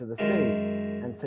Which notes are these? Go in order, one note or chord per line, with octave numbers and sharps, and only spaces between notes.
F#2 D#3 G#3 E4 F4